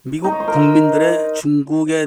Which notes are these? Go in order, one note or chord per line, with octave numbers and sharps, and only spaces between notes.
D#4
C#5
C5
A#4
D#5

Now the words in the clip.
미국 국민들의 중국에